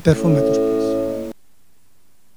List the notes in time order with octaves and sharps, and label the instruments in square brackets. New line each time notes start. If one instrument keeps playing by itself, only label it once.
[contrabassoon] A2 [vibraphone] C#4 A4 C#5
[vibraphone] A#3 D#5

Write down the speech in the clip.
Perfume a tus pies.